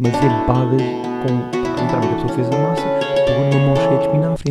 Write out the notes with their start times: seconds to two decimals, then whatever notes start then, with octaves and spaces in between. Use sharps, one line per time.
0.04 B2 F#4
0.14 D4
0.22 E4
0.30 A3
0.55 A3
0.79 B2
1.04 B3
1.28 B3
1.53 B3 F#4
1.65 E4
1.77 E3 D4
1.89 E4
2.02 A3 F#4
2.28 C#4
2.52 D3 A4
2.77 C#4 B4
3.01 C#3 C#5
3.16 C#5
3.27 C#3 D5
3.51 B3 C#5
3.75 E3 A4
4.01 E3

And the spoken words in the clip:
umas empadas com. Pá, literalmente a pessoa fez a massa, pegou numa mão cheia de espinafre,